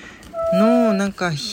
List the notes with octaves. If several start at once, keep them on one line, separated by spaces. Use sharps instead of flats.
E5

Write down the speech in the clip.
のなんか